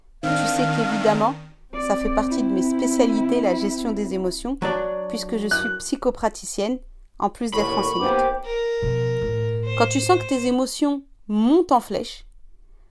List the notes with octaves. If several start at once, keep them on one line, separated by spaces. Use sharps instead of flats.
D#3 C4 D4 F5
C4 D5
E4
F#3 D4 D5
F#6
D#2 A2 D3 B5 C#6
A#3 B3 D#4 G4 C5 D6
A#4
B2 F3
A2
C5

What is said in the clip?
Tu sais qu'évidemment, ça fait partie de mes spécialités, la gestion des émotions, puisque je suis psychopraticienne, en plus d'être enseignante. Quand tu sens que tes émotions montent en flèche,